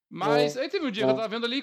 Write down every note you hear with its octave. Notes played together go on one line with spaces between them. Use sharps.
D3
C3